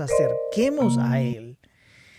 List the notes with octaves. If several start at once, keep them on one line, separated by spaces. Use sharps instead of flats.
A#4 C5 D5 D#5 C6
C3 A#3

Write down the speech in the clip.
acerquemos a Él